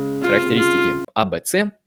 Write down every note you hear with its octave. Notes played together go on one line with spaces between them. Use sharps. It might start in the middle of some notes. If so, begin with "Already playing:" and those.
Already playing: C#3 G#3
C#3 F4
C3
C#3
F4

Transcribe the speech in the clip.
характеристики А, Б, С